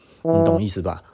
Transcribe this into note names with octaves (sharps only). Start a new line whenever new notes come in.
E3